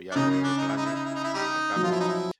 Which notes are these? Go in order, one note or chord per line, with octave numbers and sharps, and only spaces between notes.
D4
C#3 D#4
C#4
D4
D#4
E4
D#4
E4
D#4
E4
D#4
E4
G3 D#4
F#3
F3 F4
E4
D#4
E4